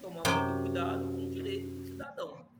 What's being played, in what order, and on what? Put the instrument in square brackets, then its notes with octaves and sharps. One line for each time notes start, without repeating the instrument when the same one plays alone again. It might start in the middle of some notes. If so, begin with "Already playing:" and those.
[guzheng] F#2 C3 G5